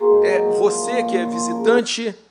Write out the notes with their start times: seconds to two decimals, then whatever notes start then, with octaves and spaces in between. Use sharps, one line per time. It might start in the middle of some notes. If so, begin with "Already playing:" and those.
Already playing: A#3 F#4 G#4 A#4 C5
0.10 G#2
0.27 F#3
0.45 A#2
0.63 F3
0.81 A#3
0.98 A#2 C#5
1.16 A#2
1.25 C5
1.34 F3
1.52 C#3 A#4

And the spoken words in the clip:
é, você que é visitante